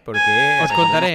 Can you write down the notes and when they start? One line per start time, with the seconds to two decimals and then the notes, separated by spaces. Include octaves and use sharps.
0.15 G#5
0.72 A#5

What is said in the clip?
Porque Os contaré.